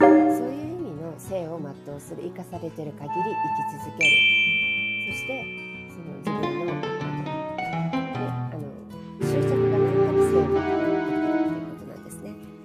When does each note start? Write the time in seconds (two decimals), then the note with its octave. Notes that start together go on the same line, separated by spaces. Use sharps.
0.01 D#4 G4 C#5 F5
3.07 A5
4.01 D7 E7 G7
6.27 G#3
6.43 F4
6.68 D3
6.83 A4
7.01 D3
7.26 D#4
7.58 F#5
7.73 E3
7.93 C4
8.15 B2
9.20 F2 A#2 D3 G4
10.54 D#4 E4 F#5